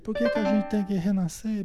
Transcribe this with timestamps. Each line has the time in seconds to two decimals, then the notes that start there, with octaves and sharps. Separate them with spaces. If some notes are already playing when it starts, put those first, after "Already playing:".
0.15 D5
0.25 C5
0.35 D4
0.45 C4